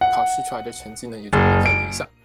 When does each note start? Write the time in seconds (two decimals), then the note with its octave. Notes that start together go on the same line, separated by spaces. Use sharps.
0.01 F#5
1.33 F#1
1.66 D7